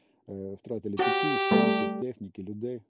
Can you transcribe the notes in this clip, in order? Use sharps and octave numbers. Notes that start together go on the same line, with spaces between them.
F#4 G4
G3 A3